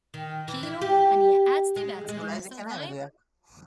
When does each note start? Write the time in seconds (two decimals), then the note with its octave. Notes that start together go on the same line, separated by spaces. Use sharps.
0.14 D#3
0.48 E3
0.63 E4
0.81 G4
1.76 G#3
2.08 G#3